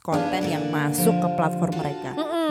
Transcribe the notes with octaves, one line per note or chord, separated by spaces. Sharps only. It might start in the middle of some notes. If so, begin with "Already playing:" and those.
B3 D4 G#4 F5
D3 A#3 F#5
D3 F3 G3
F4 F#4 A4